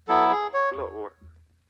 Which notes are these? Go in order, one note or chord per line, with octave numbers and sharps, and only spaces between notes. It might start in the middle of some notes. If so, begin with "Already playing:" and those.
F#3 B3 E4 A4
G#4
C#5